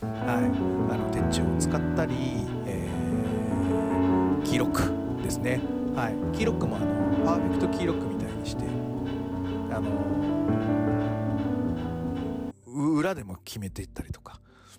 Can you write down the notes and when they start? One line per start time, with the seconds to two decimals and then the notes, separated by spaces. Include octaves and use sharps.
0.02 A2
0.21 B3
0.41 F#2
0.61 F#3
0.79 A2
0.99 E4
1.18 E2
1.38 F#3
1.57 D3
1.77 D4
1.96 B2
2.15 E4
2.35 B2
2.54 A3
2.73 E2
2.93 B3
3.12 A2
3.31 A3
3.51 F#2
3.70 A3
3.90 F#2
4.09 F#3
4.28 D3
4.48 E4
4.67 F#2
4.86 A3
5.06 B2
5.25 D4
5.45 F#2
5.64 B3
5.83 D3
6.03 D4
6.22 E2
6.42 F#3
6.61 A2
6.80 D4
7.00 F#2
7.19 A3
7.38 F#2
7.58 A3
7.77 F#2
7.96 A3
8.16 A2
8.35 D4
8.55 B2
8.74 A3
8.93 F#2
9.13 A3
9.32 F#2
9.51 A3
9.71 F#2
9.90 D4
10.10 D3
10.29 E4
10.48 A2
10.68 D4
10.87 A2
11.07 D4
11.26 F#2
11.45 B3
11.64 E2
11.84 B3
12.03 F#2
12.22 A3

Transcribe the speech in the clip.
はい。あの、鉄柱を使ったり、えー、キーロックですね。はい。キーロックもあの、パーフェクトキーロックみたいにして、あのー、裏でも決めていったりとか、